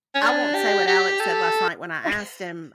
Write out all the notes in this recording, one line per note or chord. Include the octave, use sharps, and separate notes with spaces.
C#4
D4
G4
G4
A4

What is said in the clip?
I won't say what Alex said last night when I asked him.